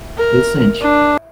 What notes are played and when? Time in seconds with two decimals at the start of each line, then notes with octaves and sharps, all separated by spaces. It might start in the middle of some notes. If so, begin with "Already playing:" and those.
0.18 A#4
0.82 D4